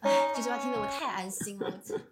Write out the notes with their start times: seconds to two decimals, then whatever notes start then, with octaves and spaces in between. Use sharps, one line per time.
0.05 C#4 D#4
0.35 C#4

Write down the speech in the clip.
哎，这句话听得我太安心了，